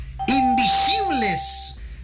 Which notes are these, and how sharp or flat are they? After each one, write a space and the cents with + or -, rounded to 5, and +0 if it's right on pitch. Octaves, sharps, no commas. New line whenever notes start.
G5 +0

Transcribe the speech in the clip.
invisibles